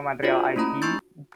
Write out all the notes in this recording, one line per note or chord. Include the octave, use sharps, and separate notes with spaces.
D4 F4 F#4 G#4 C5 D5
A3 A#3 C#4 E4 A#5 B5
D#4 C6 C#6 E6 G6 A6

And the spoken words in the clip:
material ID.